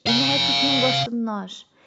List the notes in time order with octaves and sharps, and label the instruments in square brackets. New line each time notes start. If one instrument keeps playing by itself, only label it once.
[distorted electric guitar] F5 G#5